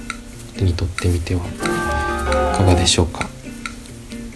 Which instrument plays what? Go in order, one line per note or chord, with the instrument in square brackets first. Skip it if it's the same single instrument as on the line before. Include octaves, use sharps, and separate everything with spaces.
[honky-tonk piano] A2 D#3 F3 [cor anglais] G4
[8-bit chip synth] D2 [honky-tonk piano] D5 G#5
[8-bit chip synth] C#2 D#6 [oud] F4
[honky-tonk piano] D2 C4 A5 [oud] F#4 C5 F5 [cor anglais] G#4
[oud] F#3 E4 [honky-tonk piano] F5 G#5
[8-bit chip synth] F4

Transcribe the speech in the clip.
手に取ってみてはいかがでしょうか。